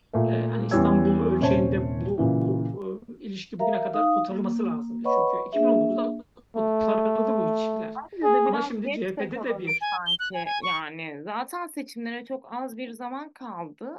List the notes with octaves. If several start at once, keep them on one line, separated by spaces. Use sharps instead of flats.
A#2 A3
E2 G3 C#4 C#5 E6 G#6
D#1 C3 C#4 C5 C#5 A5
A#2 C#3 E3
A#4 E5 F5 A#5
D#4 F5 D#6
A#3
B4 C#5 D#5 F#5 B5 C#6
A#3 D4 G#4 E5
A3
G#4
D7
G#5
G7
F#6
G#5
G#5
C#6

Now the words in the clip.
e, hani İstanbul ölçeğinde bu e, ilişki bugüne kadar kotarılması lazımdı. Çünkü 2019'da kotarıldı bu ilişkiler. Ama şimdi CHP'de de bir sanki yani zaten seçimlere çok az bir zaman kaldı.